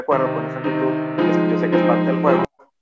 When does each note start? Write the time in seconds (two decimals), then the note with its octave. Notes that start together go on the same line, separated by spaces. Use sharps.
0.11 C3 D#3 C4 D#4
0.64 C3 D#3 C4 D#4
1.18 F3 G#3 C4 D#4
1.72 F3 G#3 C4 D#4
2.27 C3 F3 G#3 C4